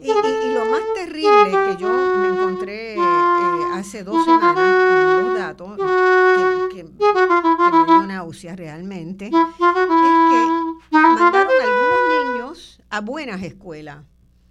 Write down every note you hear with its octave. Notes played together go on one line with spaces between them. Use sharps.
A4
G#4
A4
G#4
G4
F#4
F4
E4
E4
F4
F#4
G4
F#4
G#4
F#4
F4
E4
F4
E4
E4
E4
F4
F#4
E4
D#4
E4
F4
G4
C5
B4